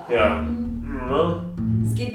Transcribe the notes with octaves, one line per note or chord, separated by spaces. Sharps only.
D#2
D#1 D#4
G2 F3
A2
C#4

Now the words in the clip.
arbeiten? Ja. Es geht